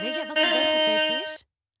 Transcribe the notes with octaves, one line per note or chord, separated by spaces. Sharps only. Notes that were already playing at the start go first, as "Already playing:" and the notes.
Already playing: D#4
D#4
F4
D#4